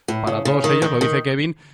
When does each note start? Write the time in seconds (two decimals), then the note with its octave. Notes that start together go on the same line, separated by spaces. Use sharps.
0.08 A2
0.27 C#3
0.45 C#3
0.64 D#3
0.82 D#3
1.01 D#3